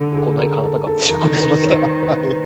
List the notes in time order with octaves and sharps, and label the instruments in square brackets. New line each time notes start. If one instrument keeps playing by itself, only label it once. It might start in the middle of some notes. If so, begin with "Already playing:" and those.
Already playing: [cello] D3 [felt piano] A4
[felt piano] G#4
A4
A#4
A4
A4
[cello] D#3 [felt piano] A#4
[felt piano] B4
C#5
C5
B4